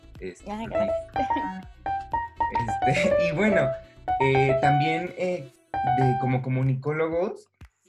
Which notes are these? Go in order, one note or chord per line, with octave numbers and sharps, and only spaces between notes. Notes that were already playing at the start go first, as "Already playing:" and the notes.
E5
E5
G5
A#5
G5
A#5
A#5
A#5
G5
F#5
D5
C#5
D5
D5
E5
F#5
A#5
G5
E5
F#5
G5
F#5
G5